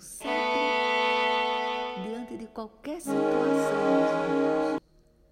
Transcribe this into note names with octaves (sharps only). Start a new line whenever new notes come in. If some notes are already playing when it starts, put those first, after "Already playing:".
A3 B3
D#3 G#3 C#4